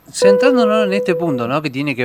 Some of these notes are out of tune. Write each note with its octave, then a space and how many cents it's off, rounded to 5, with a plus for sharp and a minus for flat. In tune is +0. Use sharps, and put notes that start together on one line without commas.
B4 +10